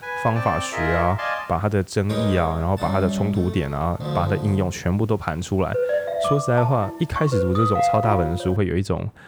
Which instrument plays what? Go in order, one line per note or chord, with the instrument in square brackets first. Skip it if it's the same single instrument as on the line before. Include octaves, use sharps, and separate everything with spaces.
[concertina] B4 G#5
C4 D5 G5 A5
F4 G#4 A#4 D#5 E5
D5 D#5 F5 G#5 A5 C6
[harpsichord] G#3 G4 A#4 B4 C#5
F#2 G3 F#5 A5
A3
D2 F3
[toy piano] B4
D5
E5
D6
A5
E4
C#6
B4
D#6
F5
F4
C#5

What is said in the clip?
方法学啊、把它的争议啊，然后把它的冲突点啊、把它的应用全部都盘出来。说实在话，一开始读这种超大本的书，会有一种